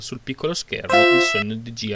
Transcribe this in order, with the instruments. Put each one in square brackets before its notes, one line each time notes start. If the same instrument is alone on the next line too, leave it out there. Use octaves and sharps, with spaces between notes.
[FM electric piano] F4 C5 [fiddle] E5